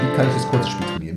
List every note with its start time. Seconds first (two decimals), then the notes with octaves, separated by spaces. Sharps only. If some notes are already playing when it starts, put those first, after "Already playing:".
Already playing: F3 A3 D4
0.23 G2
0.53 G2
0.81 F3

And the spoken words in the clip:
Wie kann ich das kurze Spiel trainieren?